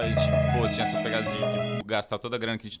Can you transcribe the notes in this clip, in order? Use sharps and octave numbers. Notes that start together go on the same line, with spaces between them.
E2 C#3 E3 G#3 E5
D#5
D#5
F#5
E3 G#3 D#4 E5
F#5
E5
B2 G#3 C#4 G#4 C#5
D#5
E5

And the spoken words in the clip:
A gente, pô, tinha essa pegada de, de gastar toda a grana que a gente